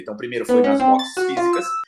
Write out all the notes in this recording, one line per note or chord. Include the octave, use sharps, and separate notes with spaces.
B3
C#4
C4
A6
F#4
F4
E6